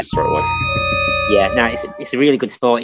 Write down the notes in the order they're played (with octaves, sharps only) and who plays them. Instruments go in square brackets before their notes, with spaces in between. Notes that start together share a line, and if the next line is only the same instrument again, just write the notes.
[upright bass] B1 F2 [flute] A#5 [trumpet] D#6
[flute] C#5 [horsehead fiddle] D5